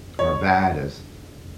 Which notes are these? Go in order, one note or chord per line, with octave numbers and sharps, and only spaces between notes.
C#5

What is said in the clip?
or bad as